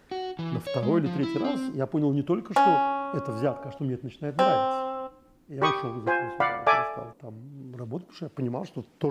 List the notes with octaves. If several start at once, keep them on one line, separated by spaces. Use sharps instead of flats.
F#4
E3
C#5
G#3
F3
E4
C4
C#4
C4
G4 B5 C#6 D#6
F4 C5 G#5
D5 F5 F#5 B5
A4 D5 E5 G#5 D6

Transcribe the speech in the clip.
На второй или третий раз я понял не только, что это взятка, а что мне это начинает нравиться. Я ушел из этого суда, я перестал там работать, потому что я понимал, что то,